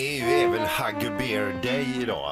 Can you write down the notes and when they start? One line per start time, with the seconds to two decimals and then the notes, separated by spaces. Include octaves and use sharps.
0.21 F4
0.57 D#4
0.93 D4
1.30 C4
1.65 B3